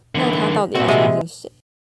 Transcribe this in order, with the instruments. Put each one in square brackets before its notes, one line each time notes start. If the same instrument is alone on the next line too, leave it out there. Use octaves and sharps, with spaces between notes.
[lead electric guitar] D3 E3
[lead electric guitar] A#2 F#4 [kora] C4
[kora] C3 G#3 D#5